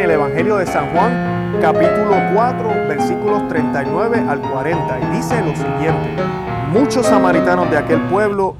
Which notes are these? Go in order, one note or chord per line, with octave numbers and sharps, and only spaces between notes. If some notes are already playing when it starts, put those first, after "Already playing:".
Already playing: G#3 F5
C#4
B2
C#2
F3
A#2
G#3
D#5
C#4 E5
F3 F#5
A#2
G#3 F5
B2 G5
C4 G#5
B2 A5
G#3 A5
B2 A5
C#3 A#5
D#2 A#5
E3 A5
D#2
C#3
D#2
F#3
A#2
A3
C4 D#5
F#3 D#5
A#2 D5
B2 C#5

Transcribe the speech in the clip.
el Evangelio de San Juan, capítulo 4, versículos 39 al 40, y dice lo siguiente. Muchos samaritanos de aquel pueblo